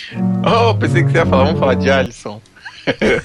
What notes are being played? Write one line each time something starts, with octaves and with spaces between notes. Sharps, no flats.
A#2 F#3
G#2
A#2 C#3
G1 F#2
F#2 D3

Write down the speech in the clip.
Oh, pensei que você ia falar, vamos falar de Alisson.